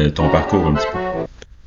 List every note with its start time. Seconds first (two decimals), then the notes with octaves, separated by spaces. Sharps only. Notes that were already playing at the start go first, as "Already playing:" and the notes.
0.19 A2 C#3 G#3 C#4 F#4 A#5
0.45 B3 D4 G4
0.75 A4 C5 E5 C6 E6 F#6
0.93 F#3 F#4
1.12 A2 C3 E3